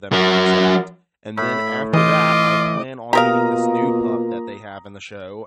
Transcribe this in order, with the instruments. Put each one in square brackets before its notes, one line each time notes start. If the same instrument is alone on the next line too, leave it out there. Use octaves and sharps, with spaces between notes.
[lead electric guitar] F#3 A#4
[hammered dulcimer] A2 [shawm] B5
[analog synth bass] E3 [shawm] F4 [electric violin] D#5 D6
[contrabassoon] B2 [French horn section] A#3 F4 [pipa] G4 A#4 F5 [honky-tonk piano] A#5 D#6